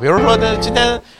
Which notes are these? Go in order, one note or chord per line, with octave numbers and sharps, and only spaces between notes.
G#1 C#2 F3 G#4 A4 D5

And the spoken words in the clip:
比如说那今天。